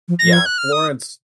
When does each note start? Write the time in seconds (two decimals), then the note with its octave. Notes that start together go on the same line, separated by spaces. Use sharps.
0.08 F3
0.19 F3 A#6
0.33 G#6
0.46 F#6
0.58 F6
0.72 D#6